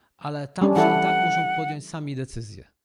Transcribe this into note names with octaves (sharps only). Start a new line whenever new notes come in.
G3 C#4 D4
E3 E4 A4 F#5